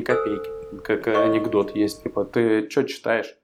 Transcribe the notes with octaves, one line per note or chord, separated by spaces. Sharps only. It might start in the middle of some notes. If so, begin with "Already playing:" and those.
A4 C5 F#5 G#5 D#6 E6
A4 D#5 F#5 C#6